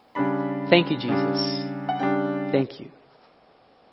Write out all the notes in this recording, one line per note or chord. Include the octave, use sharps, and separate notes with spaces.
C#3 G3 D4 B5
C#3 G3 D4
F#5
C#3 G3 D4 G5